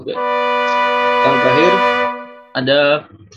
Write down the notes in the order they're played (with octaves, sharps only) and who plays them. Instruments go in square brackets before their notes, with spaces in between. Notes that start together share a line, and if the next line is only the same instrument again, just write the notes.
[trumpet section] B3 B4 D5